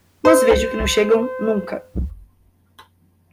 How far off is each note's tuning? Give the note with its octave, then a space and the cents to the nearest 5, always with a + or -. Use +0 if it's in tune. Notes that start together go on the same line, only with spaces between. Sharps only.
C5 -30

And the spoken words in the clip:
mas vejo que não chegam nunca.